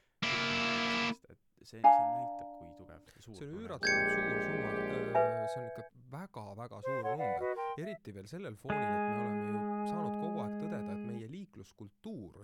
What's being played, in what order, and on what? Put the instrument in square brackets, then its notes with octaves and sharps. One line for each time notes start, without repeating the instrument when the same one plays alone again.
[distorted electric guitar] A#3 E4
[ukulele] D4 F5 G#5 A#5
[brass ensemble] A#1 G#3 G4 [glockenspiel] G6 G#6 C#7
[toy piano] B4 E5 G#5
[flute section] C5
A4 C#5 F#5 C6
B4 D5 F5 F#5
F#4 B4 D#5
A#4 G5 C6
E5
[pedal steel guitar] G#3 G#4